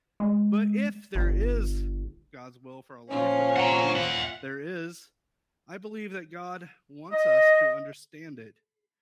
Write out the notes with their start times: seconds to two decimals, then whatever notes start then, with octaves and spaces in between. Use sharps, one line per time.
0.20 G#3
1.15 G1
3.10 A#2 F3 C#4 F4
3.56 F#5 A#5
3.96 E5 F#5
7.12 D#5